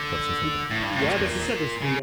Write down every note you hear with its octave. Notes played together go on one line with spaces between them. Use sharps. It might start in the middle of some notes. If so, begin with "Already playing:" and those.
Already playing: D3
A2
G2
A2
A#2
C#3